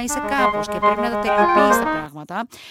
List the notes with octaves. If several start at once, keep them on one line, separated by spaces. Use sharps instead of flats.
D4
G#3
G#3 C6
G#3
G#3
G#3 C6
G#3
G#3
G#3 G5
G#5
F4
G5
G#3 D5
A#3 C5
D#4